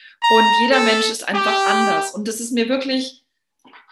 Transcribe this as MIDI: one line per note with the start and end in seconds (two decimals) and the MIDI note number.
0.22 0.66 82
0.71 1.09 69
1.33 2.06 67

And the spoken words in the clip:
Und jeder Mensch ist einfach anders. Und das ist mir wirklich